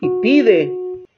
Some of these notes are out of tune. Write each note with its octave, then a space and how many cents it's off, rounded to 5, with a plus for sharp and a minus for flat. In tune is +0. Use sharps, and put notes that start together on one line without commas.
F#4 -25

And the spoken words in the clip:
pide